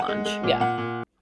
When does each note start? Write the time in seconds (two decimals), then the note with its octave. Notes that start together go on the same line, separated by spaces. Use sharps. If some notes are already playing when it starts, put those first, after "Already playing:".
Already playing: F#5
0.08 G#3
0.25 G#3
0.43 A#2
0.60 A#2 F#5
0.78 A#2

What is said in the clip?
the plunge Yeah.